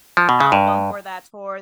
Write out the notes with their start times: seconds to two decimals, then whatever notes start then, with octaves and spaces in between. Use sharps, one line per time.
0.17 F3
0.29 B2
0.40 C#3
0.52 G2